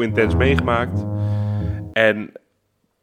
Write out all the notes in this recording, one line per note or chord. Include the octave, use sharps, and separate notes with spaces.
G#2
E2
F#2
G#2
E2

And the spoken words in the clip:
intens meegemaakt. En